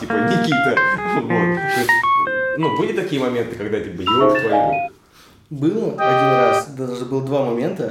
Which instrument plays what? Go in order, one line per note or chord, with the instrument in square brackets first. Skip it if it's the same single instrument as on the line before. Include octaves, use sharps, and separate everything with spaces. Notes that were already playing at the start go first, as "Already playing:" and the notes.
[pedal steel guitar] A#3
F5
C5
G#4
F3
G4
A#5
C#6
C5
B5
[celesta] B5 E6 F7
D#4 C5 E5 C#6
A6 E7
D5 D#5 F5 G#5
F5 D#7
[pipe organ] G4 D#5 G5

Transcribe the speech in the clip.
Типа, Никита. Вот. То есть, ну, были такие моменты, когда, типа, ёб твою. Было один раз, даже было два момента.